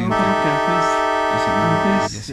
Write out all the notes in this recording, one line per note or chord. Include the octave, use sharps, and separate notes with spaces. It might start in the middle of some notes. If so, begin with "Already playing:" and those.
D#4 G4 A4 E5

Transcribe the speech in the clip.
me acuerdo que antes haciendo bromas Antes, así.